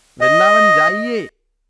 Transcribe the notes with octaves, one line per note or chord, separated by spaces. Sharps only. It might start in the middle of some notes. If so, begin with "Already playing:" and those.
D#5